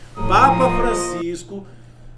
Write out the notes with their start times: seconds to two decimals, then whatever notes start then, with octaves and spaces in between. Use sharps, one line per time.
0.17 A2 F3 G3 A3 A#5 D#6
0.67 A#3 F4 D#5